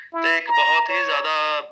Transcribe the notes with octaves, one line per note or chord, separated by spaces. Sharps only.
E4
A#5
C#5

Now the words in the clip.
ਤੇ ਇੱਕ ਬਹੁਤ ਹੀ ਜ਼ਿਆਦਾ